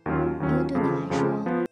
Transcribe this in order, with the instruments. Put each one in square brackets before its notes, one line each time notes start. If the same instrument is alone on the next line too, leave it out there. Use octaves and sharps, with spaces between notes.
[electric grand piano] D#2 D#3 F#3 C#4 F4
D#2 D#3 F#3 C#4 F4
F2 C#3 F3 G#3 C#4
F2 C#3 F3 G#3 C#4
F3 B3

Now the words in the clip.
因为对你来说